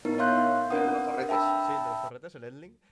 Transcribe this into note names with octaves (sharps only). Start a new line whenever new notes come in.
B3 D#4 E4 A#4
C#5 E5 F5 C6 F#6 G6
C4 D4 A#4 B4 F#5 D#6
E5 G5 A5 B5 E6